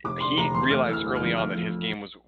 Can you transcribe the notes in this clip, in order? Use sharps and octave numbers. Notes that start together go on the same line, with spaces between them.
F1 D6
D3 C6
F1 A#5
E2 C6
A3 F6
E3 E6 F6
G1
F6
F2
A3 F6
F3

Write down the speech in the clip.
he realized early on that his game was